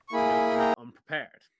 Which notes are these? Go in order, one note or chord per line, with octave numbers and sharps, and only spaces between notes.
C#6
A#3 E4 G#4 G#5 B5
G5 A#5